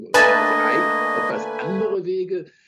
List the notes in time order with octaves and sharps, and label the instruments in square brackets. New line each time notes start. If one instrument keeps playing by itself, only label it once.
[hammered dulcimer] D3 A3 A#3 [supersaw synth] B4 G#5 [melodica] D#5 [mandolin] A5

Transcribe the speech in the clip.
das ist ja, ob es andere Wege